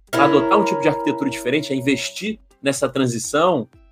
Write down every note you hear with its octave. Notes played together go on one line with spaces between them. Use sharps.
C#4 E4 A#4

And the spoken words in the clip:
a adotar um tipo de arquitetura diferente, a investir nessa transição,